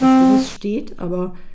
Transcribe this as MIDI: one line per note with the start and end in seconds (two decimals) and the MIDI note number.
0.01 0.38 60